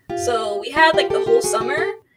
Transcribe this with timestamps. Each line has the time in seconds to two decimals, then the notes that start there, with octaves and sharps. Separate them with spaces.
0.10 F4 G4
0.76 E4 F#4
0.93 F4 G4
1.10 G4 A4
1.26 F4 G4
1.44 F#4 G#4
1.61 F#4 G#4
1.77 G4 A4